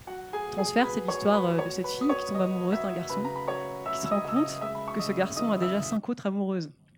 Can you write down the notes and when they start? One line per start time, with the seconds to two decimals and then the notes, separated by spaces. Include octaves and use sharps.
0.07 F#3 F#4 F#5
0.33 G#4 G#5
0.46 B2
0.58 G#4 G#5
0.83 F#3 B4 B5
1.08 C#5 C#6
1.21 F#3
1.34 B4 B5
1.59 B2 C#5 C#6
1.84 B4 B5
1.96 F#3 D#6
2.09 C#5 C#6
2.34 B2 D#5 D#6
2.72 F#3 E5 E6
3.10 C#3 B4 B5
3.24 A#5
3.36 B5
3.48 F#3 C#5 C#6
3.85 F#3 E5 E6
4.05 E6
4.11 D#5 D#6
4.23 C#3
4.28 E6
4.36 D#5 D#6
4.61 G#3 E5 E6
4.75 B5
4.88 C#6
4.99 C#3 D#5 D#6
5.36 E3 D#5 D#6
5.62 E5 E6
5.75 C#3